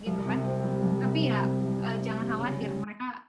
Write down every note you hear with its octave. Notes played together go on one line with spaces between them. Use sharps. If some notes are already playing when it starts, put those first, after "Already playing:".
C2
C3
C4
G3
C2
C3
C4
G3
C2
C3
C4
G3
C#3
G3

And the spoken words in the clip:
gitu kan. Tapi ya uh, jangan khawatir, mereka